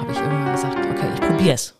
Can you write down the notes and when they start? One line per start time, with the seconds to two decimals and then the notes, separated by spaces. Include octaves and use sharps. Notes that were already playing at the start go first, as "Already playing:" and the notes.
Already playing: A#3
0.09 C#4
0.16 G4
0.30 C#4
0.46 F#4
0.54 C#4
0.76 G3 F4
1.00 G3
1.22 G3 E4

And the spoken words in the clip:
habe ich irgendwann gesagt, okay, ich probier's.